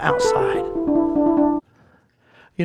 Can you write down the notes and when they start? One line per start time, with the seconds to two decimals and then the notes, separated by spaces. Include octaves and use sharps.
0.09 B4
0.20 B4
0.24 A4
0.40 G4
0.55 F4
0.75 E4
0.87 D4
0.95 E4
1.16 D4
1.26 E4
1.37 D4